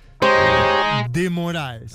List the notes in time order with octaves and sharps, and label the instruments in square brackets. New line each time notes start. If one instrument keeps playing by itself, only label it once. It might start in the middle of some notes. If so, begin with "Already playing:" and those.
[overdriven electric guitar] G#3 [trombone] D#4 [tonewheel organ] G4 C#5 [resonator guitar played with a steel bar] C5